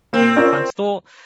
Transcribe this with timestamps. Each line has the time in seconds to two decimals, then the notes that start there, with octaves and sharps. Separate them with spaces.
0.13 A#3 C4
0.36 C#4 F4 A#4 D5